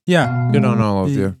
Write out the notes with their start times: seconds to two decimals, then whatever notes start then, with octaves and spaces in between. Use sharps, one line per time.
0.24 B2 F5
0.49 G#3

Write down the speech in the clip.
Yeah, Good on all of you.